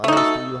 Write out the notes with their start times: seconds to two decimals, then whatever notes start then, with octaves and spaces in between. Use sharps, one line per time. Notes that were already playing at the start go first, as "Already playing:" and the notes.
0.04 A3
0.08 D#4
0.13 F#4
0.17 A4